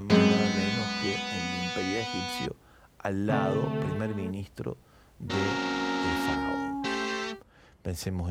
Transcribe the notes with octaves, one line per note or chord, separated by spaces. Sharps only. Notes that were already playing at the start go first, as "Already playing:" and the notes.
F#2 G#3 B3 C4
D2 C3 A3 D5
F#3 A#3 C4 C#4 A#4
A3 G4 C5